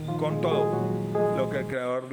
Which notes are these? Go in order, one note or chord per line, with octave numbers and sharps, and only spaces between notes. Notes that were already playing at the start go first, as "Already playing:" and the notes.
Already playing: A#2 D#3 D#4
F3 F4
A#2 G#3 G#4
F#4
G#3 G#4
A#2 F#3 F#4
F3 G#3 G#4